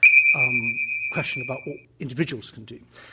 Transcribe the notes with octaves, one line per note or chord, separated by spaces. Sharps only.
D7 D#7